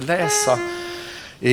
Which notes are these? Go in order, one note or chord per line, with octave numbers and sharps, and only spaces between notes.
G#4
F4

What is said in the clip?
läsa i,